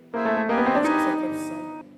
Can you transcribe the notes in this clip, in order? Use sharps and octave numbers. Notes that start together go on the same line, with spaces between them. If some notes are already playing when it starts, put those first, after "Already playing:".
A#3 E4 G#4 C5 E5 G#5
A3
A3
A#3 G4 B4 D#5 G#5
B3
C4
D4
D#4 G4 B4 D#5 G#5